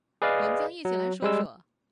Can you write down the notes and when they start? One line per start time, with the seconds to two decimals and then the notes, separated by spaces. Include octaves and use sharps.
0.22 G#4 B4 D5 D#5 F5
0.85 F#3
1.22 G3 G#3 E6